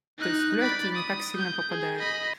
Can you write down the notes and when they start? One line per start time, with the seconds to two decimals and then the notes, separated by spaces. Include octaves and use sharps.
0.18 D#4 F#6
0.61 D5 B5
0.94 D#6
1.36 G6
1.70 G#4
1.99 D#5 B5